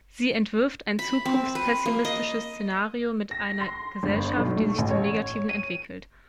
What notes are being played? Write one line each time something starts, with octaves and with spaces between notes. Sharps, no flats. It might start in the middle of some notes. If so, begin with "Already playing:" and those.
B5
C4
B4
A#3
D#5
A#6
C6
G1
B1
A3
A1
C#5
D#7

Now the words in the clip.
Sie entwirft ein zukunftspessimistisches Szenario mit einer Gesellschaft, die sich zum Negativen entwickelt.